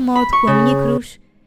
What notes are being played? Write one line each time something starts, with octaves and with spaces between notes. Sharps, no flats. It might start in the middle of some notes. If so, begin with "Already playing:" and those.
B5
C#6
C#3